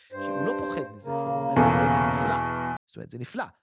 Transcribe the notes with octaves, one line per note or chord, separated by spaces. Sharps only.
G2 C5
C#3 A#3
E2 B2 A4